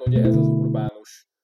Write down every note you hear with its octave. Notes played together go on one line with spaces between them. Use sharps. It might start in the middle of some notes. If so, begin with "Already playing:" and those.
B2
A3
E4
D3